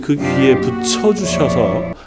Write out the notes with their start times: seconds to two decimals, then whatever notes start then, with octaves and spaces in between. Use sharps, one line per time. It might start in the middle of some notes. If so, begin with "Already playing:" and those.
0.18 F#2 C3 D4 D#4 F4 G4
0.60 A#2 A#3 F#4
1.22 E2 A#2 F3 E4 C#5 D5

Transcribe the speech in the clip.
그 귀에 붙여 주셔서